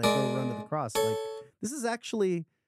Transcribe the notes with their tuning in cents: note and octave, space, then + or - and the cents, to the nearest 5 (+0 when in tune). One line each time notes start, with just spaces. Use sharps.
G#3 +25 A#4 +0 D5 +0
A4 +0 C#5 +15